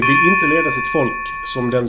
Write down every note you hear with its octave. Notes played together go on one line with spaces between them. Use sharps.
C#6 A6 D7 D#7